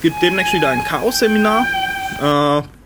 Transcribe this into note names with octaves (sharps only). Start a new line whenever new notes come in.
G#5
G5